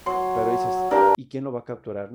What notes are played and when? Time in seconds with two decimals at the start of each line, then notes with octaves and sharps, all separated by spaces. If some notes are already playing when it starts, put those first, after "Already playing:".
0.06 F#3 C6
0.91 G2 D4 G4 A#4 F5 A5